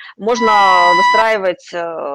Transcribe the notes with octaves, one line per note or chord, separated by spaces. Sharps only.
B5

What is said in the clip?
можно выстраивать э,